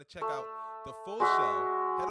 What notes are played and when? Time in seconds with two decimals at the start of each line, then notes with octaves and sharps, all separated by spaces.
0.21 A3
1.20 G#3 F#4 E5